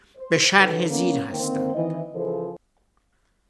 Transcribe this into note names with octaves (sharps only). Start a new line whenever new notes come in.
C5
C#3 F#3 D#4 A4 B4
E3 A#3 B3 C#4
D3 D#3 A#3 C4
D#3 E3 D#5
C#3 E3 F3 G#4 A4 C5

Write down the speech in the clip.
به شرح زیر هستند.